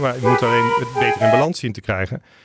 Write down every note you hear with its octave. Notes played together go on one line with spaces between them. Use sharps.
G4 G#4 B4
A#4 B5
G#4 G5
D#5 E5 G#5